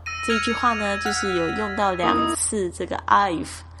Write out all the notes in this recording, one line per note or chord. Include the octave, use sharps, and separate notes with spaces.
E6 A#6 D#7
F6 G#6 C#7 F7
F#5 F6 B6
A#3 D#4 E4 D#6